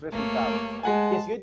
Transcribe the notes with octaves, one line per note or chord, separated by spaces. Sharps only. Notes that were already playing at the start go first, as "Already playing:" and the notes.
A3 A#3 C#5
G#3 F#5 G#5 A5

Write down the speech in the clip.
resultados que si hoy